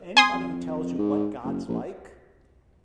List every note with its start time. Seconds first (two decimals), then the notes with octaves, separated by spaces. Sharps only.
0.17 G#5 C6 D#6
0.32 F2
0.98 G#2
1.44 F#1
1.68 A#1